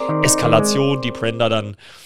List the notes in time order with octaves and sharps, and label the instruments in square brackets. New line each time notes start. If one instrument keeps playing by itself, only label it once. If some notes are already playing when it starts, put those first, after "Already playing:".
Already playing: [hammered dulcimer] C4 G#4 A#4 C5 D5
[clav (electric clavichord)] D#3
D#4
D#3
G#3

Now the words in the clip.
Eskalation, die Brenda dann